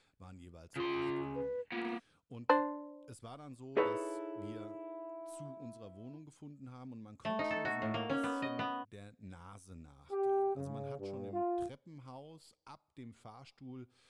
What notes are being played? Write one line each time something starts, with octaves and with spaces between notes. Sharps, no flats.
C#3 F4 C6
B4
A#3 B3 F4
D4 C5
D#4 E4 G#4 A4 B4 C#5
A3
D#4
A4
F#4
A2
A#3
C#4
B3
D#5
B3
G4
C#3
G2
F4